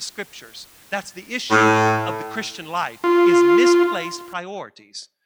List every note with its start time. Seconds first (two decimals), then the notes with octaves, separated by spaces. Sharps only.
1.51 A2
3.04 F4